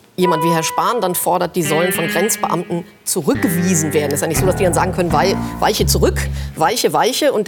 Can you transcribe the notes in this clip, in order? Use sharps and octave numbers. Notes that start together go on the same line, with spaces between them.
B4
G3
G#3
G2
D#1
A#1
C#2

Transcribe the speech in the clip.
jemand wie Herr Spahn dann fordert, die sollen von Grenzbeamten zurückgewiesen werden. Ist ja nicht so, dass die dann sagen können, wei weiche zurück, weiche, weiche und